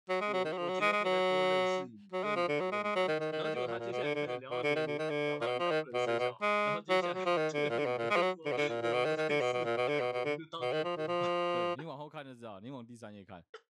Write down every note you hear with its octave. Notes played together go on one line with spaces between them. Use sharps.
F#3
G#3
F#3
D#3
F#3
F3
F#3
G#3
G#3
F#3
F#3
G#3
F3
D3
F#3
G#3
G#3
F#3
D#3
D#3
D#3
D#3
B2
A#2
A#2
B2
D3
D3
B2
B2
D3
D#3
D3
D#3
D3
A#2
B2
F3
D#3
B2
A#2
B2
G#3
F#3
F3
F#3
F3
D#3
D3
A#2
D3
B2
A#2
G#3
F3
F#3
D3
B2
D3
A#2
A#2
B2
D#3
D#3
D3
B2
B2
A#2
B2
D3
B2
B2
D3
B2
D#3
F3
D#3
F3